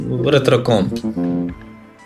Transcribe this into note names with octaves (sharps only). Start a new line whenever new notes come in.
F3
D#3
C3
A#2
A#2
F2
A#2
A2
F2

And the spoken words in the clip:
RetroComp.